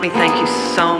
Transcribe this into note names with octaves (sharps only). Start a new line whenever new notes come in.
A#3 B3 D4 G#4